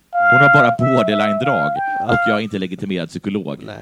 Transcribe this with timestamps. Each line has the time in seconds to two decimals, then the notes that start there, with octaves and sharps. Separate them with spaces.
0.14 F5
0.80 E5
1.11 E5
1.44 F5
1.76 G5
2.07 F5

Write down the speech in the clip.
Hon har bara borderline-drag och jag är inte legitimerad psykolog Nej.